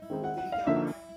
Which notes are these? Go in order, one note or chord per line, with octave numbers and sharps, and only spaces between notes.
D#3 G#3 C4 D#4
F#5
F#5
F5
D3 F3 A#3 D#4 E5